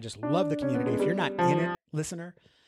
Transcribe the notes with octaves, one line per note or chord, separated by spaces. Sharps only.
D4
C#4
B3
G#3
G3
F3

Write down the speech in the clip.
just love the community. If you're not in it, listener,